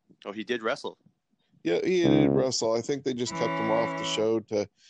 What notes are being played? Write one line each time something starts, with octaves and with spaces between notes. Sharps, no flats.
C#2
E3 C#4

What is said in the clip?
Oh, he did wrestle. Yeah, he did wrestle. I think they just kept him off the show to